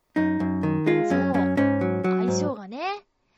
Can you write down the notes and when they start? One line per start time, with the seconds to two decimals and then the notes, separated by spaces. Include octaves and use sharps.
0.16 F#2 D#4
0.40 F#2
0.63 D#3
0.86 G#3 F4
1.10 F#2 C#4
1.34 F#2 C#4
1.57 G#2 C#4
1.81 F#3
2.04 F#3
2.28 G#2